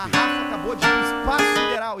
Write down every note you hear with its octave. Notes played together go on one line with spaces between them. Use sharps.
C4 D4 B4 C#5 F#5
A#3 D4 A#4 F#5 A5
D4 G#4
B4 D#5